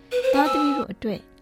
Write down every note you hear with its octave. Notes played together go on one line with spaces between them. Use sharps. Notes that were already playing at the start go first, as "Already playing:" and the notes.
B4
C5
G#5
E6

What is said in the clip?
သားသမီးတို့အတွက်